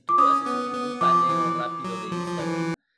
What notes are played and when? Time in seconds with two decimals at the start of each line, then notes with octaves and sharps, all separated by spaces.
0.09 D6
0.18 C#4 D#6
0.46 B3
0.73 B3
1.01 F3 D6
1.29 E3
1.84 F#3
2.12 F3
2.28 F3
2.39 E3